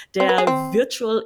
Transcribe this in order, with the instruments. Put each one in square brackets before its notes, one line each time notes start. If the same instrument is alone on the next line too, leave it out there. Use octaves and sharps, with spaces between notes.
[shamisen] C4
B4
G#4
C4